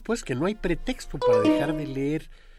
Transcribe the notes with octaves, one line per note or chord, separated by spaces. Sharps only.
B4
D5
D#4